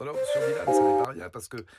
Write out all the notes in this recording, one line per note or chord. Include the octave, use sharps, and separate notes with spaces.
C5
D5
A#4
D#4 G4 C5 F5 G#5